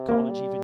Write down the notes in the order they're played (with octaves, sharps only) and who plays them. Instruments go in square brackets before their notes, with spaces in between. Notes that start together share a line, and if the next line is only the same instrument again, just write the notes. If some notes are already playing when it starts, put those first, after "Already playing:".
Already playing: [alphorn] C3
[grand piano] A#3
[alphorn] G3